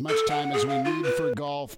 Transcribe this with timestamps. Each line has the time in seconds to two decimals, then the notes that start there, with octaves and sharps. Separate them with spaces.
0.09 A4
0.30 F#5
0.54 G#4
0.69 F5
0.85 F4
1.03 B4